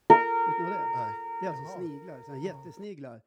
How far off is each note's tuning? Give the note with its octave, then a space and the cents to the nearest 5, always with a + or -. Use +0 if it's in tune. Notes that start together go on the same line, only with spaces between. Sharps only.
A#4 -20